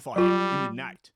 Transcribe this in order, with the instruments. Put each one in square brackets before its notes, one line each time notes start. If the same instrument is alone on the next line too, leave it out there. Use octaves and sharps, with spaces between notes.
[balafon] F#3 F4 [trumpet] G3